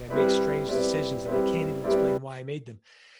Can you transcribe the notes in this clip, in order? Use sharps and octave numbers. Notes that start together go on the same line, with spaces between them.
G3 C4 E4 B4 D5
G3 C4 E4 B4 D5
G3 C4 E4 B4 D5
G3 C4 E4 B4 D5